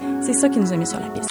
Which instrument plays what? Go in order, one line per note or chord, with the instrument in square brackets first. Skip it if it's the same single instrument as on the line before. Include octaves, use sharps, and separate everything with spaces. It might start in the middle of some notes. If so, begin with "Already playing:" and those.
Already playing: [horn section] G#2 F#3 B3 F#4 [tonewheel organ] C#4
[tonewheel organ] C#4
E4
A3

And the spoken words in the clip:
C'est ça qui nous a mis sur la piste.